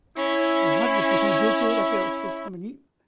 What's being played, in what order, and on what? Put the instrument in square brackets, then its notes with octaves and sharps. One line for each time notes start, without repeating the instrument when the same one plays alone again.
[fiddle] C#4 [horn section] E4